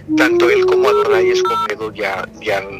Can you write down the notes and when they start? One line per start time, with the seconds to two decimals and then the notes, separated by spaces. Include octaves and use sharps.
0.09 D#4
0.28 F4
0.49 G#4
0.57 F#4
0.85 G#4
1.06 G#4
1.14 F#4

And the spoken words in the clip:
tanto él como Adonai Escobedo ya, ya,